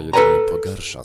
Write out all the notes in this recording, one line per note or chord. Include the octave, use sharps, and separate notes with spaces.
A4 B4 C5 G#5 A#5